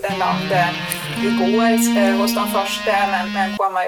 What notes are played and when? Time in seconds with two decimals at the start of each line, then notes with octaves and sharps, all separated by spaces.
0.10 F#3
0.32 D#3
0.53 D#3
0.74 F3
1.16 A#3
2.42 G#3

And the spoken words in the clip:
Den landade igår eh, hos de första men, men kommer